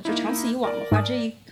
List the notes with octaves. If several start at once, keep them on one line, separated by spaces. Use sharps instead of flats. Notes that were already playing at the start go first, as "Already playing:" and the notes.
A#3 D#4 E4
A#4 D5
G#2 G#5 D#6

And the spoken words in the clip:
就长此以往的话，这一